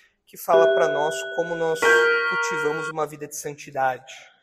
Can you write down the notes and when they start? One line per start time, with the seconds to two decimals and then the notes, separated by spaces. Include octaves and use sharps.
0.53 G4 E5 F#6
1.82 A#4 C#6 F6 G6 B6